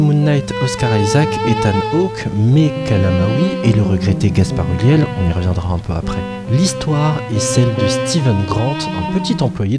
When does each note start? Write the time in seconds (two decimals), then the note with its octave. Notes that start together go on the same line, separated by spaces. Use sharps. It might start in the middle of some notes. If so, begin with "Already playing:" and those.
Already playing: G3
0.21 C5
0.36 A2
0.50 B4
0.80 G2 A4
1.02 A2
1.24 G2
1.45 A2
2.55 C3 C4
2.76 D#3
2.97 E3
3.19 F#3
3.35 G3
3.42 F#3
3.63 G3
3.86 F#3
4.07 D#3
4.29 C3 B3
4.51 C3
4.72 B2
4.94 A2
5.17 G2
5.45 A2
6.03 G3 B3
6.47 C3 C4
6.91 B2 B3
7.12 A2
7.34 B2 C4
7.56 B2
7.78 B2 C4
8.21 C3 D#4
8.65 D#3
8.87 F#3
9.09 F#3
9.30 E3